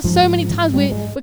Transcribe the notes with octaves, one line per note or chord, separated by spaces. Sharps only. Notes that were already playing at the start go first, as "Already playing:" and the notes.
G#2 F3
G3
G#3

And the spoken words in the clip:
so many times we're, we're